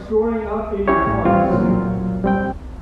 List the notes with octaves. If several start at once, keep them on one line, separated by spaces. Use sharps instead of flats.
C#4 E4 G4 C#5
A2
E3 G3 C4 F4
A#2 F#3
G3 C4 G5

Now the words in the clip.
storing up in your hearts?